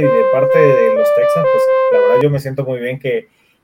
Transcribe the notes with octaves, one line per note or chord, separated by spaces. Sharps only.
C5
C5
D5
D5
C5
C5
B4